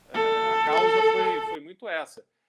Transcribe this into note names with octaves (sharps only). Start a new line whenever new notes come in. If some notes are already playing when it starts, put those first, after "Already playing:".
A4